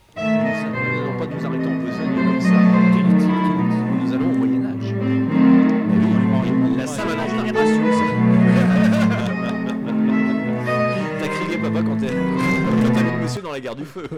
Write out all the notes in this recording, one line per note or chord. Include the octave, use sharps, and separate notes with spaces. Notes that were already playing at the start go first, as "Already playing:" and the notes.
D#3 A3 E5
D#5
B2 G3 C5
C3 E3 A3 D#5
D#5
C3 F#3 A3 D#5
C5
B2 F#3 A3 D#5
C5
D#3 F#3 A3
E4
B2 F#3 A3 D#4
C4
B2 G3 C4
A2 G3
C4
D#3 F#3 A3 C4
A2 F#3 A3
C4
B2 A3 C4
B2 A3 E4
F#4
D#3 A3 A4
B4
B2 F#3 A3
D#5
A2 F#3 A3 D#5
C5
C3 F#3 A3 D#5
C3 D#3 A3
E5
B2 A3
D#5
D#3 G3
C5
A2 E3 A3
C3 D#3 F#3 B4
C5
B2 A3
D#5